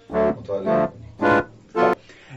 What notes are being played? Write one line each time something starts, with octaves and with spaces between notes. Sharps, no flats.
D2 D3 F#3 A3
D3 F3 A3
A2 G#3 D4 F4 B4
F#3 B3 F4 A4